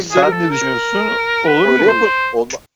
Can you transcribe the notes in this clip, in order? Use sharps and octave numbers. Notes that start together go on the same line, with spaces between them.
G#4
A#4
A4
A#4
B4
C5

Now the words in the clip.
Sen dönüp, ne düşünüyorsun? Olur öyle yapı, olma,